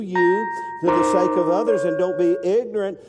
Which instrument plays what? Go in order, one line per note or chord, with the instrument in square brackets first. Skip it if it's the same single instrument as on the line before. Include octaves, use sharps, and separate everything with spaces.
[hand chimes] A#5 G6 A#6
D#4 A#4 C5 A#5 C6 D6
B4 C#5